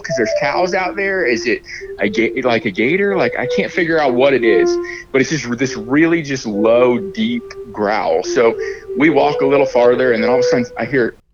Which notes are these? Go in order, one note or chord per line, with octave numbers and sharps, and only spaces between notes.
E5
D5
F4
E4
F4
G4
A4
F4
E4
G4
B4
B4
E4
F4
F4
G4
B4
F4
G4
G4
F4
A4
G4
G4
A4
B4
C5
B4
A4
B4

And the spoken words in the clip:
Because there's cows out there. Is it a ga- like a gator? Like I can't figure out what it is, but it's just this really just low, deep growl. So we walk a little farther, and then all of a sudden I hear,